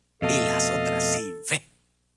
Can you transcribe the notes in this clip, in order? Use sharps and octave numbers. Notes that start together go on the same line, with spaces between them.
F2 B2 A3 A4 D#5 F5